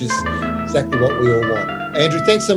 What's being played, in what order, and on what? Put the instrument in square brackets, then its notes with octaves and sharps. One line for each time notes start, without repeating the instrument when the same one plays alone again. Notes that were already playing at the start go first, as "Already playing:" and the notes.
Already playing: [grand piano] D3 F3 A3
[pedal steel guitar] C5
[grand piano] E2
[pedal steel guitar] D5
[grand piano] A3 [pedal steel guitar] E5
[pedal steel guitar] E5
[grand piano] E4
[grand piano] A#4 [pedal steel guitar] D5
[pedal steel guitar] D5
[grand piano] E3
[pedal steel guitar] E5
[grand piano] D3 [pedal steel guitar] D5
[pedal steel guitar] E5
[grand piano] G3 [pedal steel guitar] F5
[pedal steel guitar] F5
[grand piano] C4 [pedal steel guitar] E5
[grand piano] D2